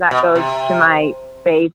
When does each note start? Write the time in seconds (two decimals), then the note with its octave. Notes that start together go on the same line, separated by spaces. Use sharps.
0.11 B2
0.35 C3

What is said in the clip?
that goes to my faith